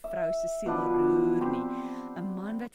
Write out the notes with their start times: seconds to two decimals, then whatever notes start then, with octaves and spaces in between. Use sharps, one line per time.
0.04 E5
0.66 B2 F3 D4 B4
1.41 C4 G4 C5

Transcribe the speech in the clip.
vrou se siel roer nie. 'n Man wat